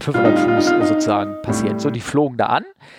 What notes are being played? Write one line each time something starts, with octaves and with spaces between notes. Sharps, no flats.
A2 G3 F4
D#4
F4
F4
D#4
F4
D#4
A2 G3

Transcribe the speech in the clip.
500 Fuß äh, sozusagen passiert. So, die flogen da an.